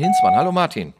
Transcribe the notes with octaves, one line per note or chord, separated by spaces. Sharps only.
F#5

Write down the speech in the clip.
Hinzmann. Hallo Martin.